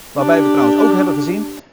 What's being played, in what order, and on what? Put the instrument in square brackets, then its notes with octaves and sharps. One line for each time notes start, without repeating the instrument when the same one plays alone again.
[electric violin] D4 G4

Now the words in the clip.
Waarbij we trouwens ook hebben gezien,